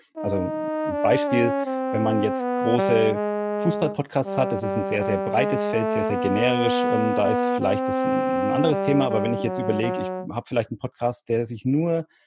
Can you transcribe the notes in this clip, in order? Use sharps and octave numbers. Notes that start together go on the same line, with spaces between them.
D#4
D4
C#4
C4
B3
G3
G#3
G3
G3
G3
G#3
A3
B3
B3
C4
G3
G3
F#3
F#3